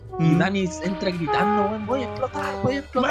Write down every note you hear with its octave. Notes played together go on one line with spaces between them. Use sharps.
F#4
D#4
G#4
G#3
G3